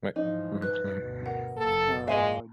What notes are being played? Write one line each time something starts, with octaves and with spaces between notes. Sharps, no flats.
G#2 E3 F3 D#4
B4 F#6
D2 G2 B2
A#4 F#5
F#1 A#3 A4
G#2 E3 G#3 E5 F5 G#5